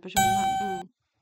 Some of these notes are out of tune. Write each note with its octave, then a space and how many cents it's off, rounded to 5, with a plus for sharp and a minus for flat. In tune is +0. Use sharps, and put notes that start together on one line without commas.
G5 -30